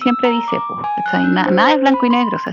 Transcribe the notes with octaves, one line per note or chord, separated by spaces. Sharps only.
E6
A#5
D6
G#5
F#6
D4
C5
B5
C6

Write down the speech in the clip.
siempre dice, pues, Na, nada es blanco y negro, o sea,